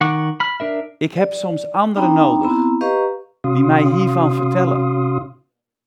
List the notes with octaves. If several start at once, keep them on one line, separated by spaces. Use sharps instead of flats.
D#3 F#5 C#6 D6
B5 F6
D4 A#4 E5
D5
C4 D4 D#4 G5 A#5 B5
B3 C4 E4 A#5 B5
G4 B4 D#5 F5 A#5 C#6
C3 C#4 F#4 F5 C6 D#6